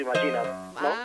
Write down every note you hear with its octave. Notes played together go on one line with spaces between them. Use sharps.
F3 C5 D#5
F#2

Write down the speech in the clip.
imagina't. No? Ah,